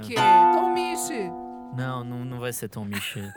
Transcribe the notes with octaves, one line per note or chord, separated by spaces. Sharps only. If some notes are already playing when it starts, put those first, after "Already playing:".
B3 F4 F#5 A5